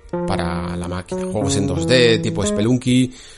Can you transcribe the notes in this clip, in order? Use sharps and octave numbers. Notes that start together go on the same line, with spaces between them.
F3
F#3
C#3
E3
G#3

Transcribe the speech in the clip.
para la máquina. Juegos en 2D, tipo Spelunky,